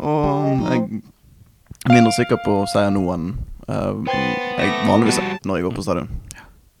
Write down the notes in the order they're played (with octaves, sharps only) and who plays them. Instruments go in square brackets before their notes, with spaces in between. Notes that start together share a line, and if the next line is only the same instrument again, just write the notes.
[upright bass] F#3 [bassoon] G4
[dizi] D#5
[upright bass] F3 [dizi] D#4
[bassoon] C4
[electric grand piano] F5 D7
[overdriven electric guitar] B3 [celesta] C5 G5 [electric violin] C6 A6
[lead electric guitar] A3 [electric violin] D6 A#6
[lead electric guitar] G3 F#4 [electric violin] A5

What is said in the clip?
Og jeg er mindre sikker på seier nå enn uh, jeg vanligvis er når jeg går på stadion.